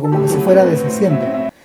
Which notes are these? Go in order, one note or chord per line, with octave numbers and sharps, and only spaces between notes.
A4
A2 G4
F#3
C4 B4
A2
A2 C5
F#3
E5
C4
E5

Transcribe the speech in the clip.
como que se fuera deshaciendo.